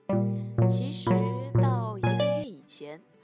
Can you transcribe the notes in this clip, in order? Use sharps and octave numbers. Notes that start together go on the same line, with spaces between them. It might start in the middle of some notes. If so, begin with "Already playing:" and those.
A#2 G3
A#2 F#3
A#2 F#3 B5
A#2 F#3
A#2 F#3 G#5
D5